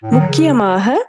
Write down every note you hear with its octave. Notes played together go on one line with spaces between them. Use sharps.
A2
D#3
F#3
C#3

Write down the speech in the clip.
முக்கியமாக